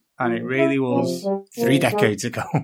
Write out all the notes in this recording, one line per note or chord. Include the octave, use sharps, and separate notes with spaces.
A#2 F3 F4
E4
C3 F3 C#4
G3
C3 F3 A#3
G#3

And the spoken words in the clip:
and it really was three decades ago,